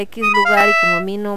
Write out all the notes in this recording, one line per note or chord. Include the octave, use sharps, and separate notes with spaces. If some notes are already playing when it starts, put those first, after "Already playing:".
D#6
B5
F5
E5